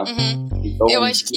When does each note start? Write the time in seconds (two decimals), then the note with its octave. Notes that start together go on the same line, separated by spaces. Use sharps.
0.18 C3
0.51 F#1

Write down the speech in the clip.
Uhum. Então, eu acho que...